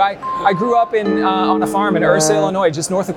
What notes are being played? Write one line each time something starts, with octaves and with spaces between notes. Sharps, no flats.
C6
G#3 D#4 A4
D#3